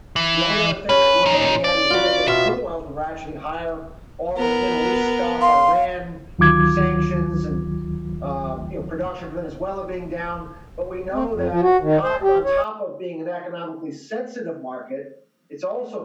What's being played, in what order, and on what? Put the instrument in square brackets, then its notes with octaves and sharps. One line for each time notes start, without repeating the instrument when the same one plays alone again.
[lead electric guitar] E3
[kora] C#4 [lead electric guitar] B4
[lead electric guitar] A#2 D#4
D5
[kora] F4 F#4 B4
[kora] B2 F4 [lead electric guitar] E5
[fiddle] B3 A#4
[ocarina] F5 [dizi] C6
[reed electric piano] D2 D#3 F#3 F4 D6 G#6
[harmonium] C4
F2
F3
F#4
D#3
C5
G4
C#5